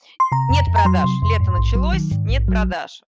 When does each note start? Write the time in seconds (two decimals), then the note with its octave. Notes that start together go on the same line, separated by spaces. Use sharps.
0.20 C6
0.32 C3 A#5
0.50 F2
0.67 F2
0.76 A#5
0.85 F#3 C6
1.04 C3
1.22 F2
1.40 G#2
1.57 A#1
1.75 F#3
1.93 D#3
2.11 G#2
2.29 A#1
2.48 F#3